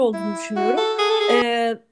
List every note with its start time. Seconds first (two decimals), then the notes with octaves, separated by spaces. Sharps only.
0.13 E4
0.56 F#4
0.77 A4
0.99 G#4
1.10 A4
1.20 G#4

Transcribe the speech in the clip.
olduğunu düşünüyorum. Ee,